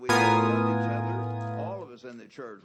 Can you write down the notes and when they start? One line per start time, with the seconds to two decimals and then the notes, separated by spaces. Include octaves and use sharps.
0.09 A2 B3 F4 A#4 G#5 D#6